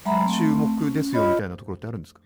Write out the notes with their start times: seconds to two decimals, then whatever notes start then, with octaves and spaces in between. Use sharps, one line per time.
0.05 F#3 G#3 E5 F#5 A#5 B5
0.21 A3 C4
0.80 C#4
1.14 F4 C#5 D#5 B5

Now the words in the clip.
注目ですよみたいなところってあるんですか？